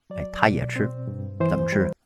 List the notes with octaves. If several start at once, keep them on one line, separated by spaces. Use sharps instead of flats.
F#3 D5
B2
C4
G2
E3 C5
G3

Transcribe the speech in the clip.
哎，他也吃，怎么吃？